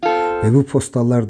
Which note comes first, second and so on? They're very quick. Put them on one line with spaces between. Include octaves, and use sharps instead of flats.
F4 A4 C4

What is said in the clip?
Ve bu postallar